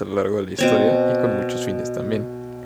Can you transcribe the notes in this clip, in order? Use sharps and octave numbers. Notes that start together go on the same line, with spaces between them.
B2 C4 C#5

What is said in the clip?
a lo largo de la historia y con muchos fines también.